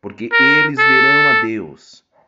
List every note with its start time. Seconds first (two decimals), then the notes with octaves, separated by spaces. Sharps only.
0.33 A#4
0.79 A4